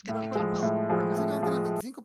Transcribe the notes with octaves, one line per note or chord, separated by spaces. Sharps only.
A2
F3 G#3
A2
F3 G#3
A2
F3 G#3